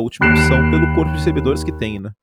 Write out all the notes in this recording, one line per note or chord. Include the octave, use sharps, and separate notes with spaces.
D#2 B5 F#6 C7 D7 E7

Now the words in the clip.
última opção pelo corpo de recebedores que tem, né?